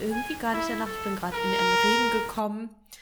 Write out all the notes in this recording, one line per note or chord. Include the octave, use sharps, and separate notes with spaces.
G#5
E4
A4
A#4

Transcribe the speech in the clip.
irgendwie gar nicht danach. Ich bin gerade in einen Regen gekommen.